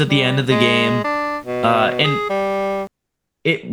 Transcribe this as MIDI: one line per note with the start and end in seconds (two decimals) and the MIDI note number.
0.09 0.40 55
0.51 1.01 56
1.04 1.38 62
1.45 2.00 47
2.04 2.27 68
2.30 2.83 55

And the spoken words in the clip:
at the end of the game. Uh, and it